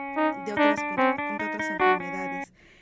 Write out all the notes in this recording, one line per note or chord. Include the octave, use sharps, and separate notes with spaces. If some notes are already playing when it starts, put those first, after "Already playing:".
Already playing: C#4
D#4
D4 D#4
D4
C4 C#4
D4
D#4
D#4
D4 F#4
C#4